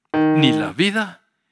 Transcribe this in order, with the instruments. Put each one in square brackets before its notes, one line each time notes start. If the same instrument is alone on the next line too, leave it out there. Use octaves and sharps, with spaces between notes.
[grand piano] D#3